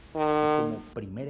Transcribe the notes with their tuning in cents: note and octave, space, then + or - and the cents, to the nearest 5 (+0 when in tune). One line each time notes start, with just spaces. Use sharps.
D#3 -45